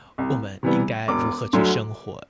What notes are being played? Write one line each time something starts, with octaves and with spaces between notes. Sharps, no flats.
C2
C3 E3 G3 B3
E1 D6
D2 D3 F#3